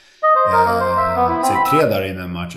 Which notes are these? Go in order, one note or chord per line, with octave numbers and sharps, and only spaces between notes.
D#5
C5
A#4
A#3
C5
E5
B3
E4
C4
B5
E6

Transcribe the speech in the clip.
eh, säg tre dagar innan match.